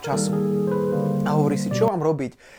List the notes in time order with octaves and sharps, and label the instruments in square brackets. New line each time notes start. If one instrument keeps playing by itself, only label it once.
[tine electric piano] A#4
D#3 G3 A#3 A4
G#4
C5
B4
D3 G3 A#3 C5
B2 G3 D5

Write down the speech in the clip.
času a hovorí si, čo mám robiť.